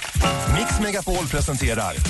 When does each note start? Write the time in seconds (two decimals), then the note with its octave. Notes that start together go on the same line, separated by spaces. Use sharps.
0.22 F2 G4 C#5 F5 E6 F7
0.51 C#4 F4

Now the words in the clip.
Mix Megapol presenterar